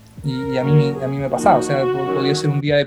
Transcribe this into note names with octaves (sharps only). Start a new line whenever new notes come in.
A#4
F#3 A#3 C#4
G#4
F3 A#3 D#4 F#4
D#3 F#3 C#4